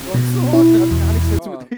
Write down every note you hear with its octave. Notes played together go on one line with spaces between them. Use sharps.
B2
E4
E2